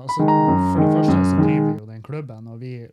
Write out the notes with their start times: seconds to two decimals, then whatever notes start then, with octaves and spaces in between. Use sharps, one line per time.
0.09 B5
0.19 D#3 G#3
0.28 A#5
0.48 F#2
0.78 D#3 G#3
1.08 F#2
1.38 D#3 G#3